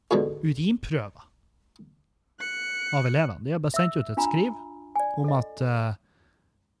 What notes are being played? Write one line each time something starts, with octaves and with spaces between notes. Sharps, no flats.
F2 G#2 B2 D3
F#6 C#7
E5 E6
D4 F4 G#5 A#5 B5
D5 G#5
A4 D#5